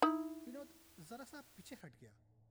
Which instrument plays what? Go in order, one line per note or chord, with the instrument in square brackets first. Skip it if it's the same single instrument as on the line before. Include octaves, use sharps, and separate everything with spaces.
[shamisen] D#4 E4